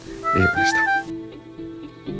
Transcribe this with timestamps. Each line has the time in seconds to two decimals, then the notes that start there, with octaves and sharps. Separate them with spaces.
0.24 E5
0.39 F5
0.56 G5
0.72 A5
0.87 G5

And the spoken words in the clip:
映画でした。